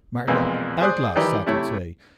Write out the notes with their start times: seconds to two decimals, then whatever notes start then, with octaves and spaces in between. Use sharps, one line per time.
0.28 B1 F2 A#2 E3 F3 G#3
0.81 G#4 C5 D5 D#6 F#6
1.16 D#3 E3 G3 E4 G4 D5
1.46 C3 A3 E4 G4 C#5